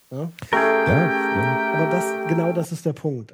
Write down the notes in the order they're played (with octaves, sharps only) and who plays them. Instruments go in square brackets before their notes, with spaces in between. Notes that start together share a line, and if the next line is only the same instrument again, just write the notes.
[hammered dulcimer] A3 C#4 [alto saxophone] G4 [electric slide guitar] G#4 A#4 [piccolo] G5